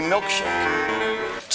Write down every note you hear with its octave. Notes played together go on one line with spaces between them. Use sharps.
D#3
G3
F2
D#3
A2
A3
F#2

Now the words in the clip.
milkshake. It's